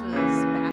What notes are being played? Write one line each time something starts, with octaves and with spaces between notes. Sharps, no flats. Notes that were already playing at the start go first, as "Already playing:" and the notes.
Already playing: D#2
C#3 E3